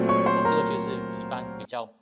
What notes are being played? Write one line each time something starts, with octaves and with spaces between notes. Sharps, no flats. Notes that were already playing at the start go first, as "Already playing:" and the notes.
Already playing: A#2 F#3 A3 C4
C#5 C#6
C5 C6
A#4 A#5